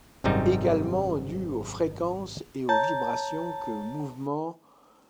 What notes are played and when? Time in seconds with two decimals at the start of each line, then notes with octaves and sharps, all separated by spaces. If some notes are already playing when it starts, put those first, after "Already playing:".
0.24 G#1 F#2 C3 G3 D#4
2.69 C#5 A5 A#5 G6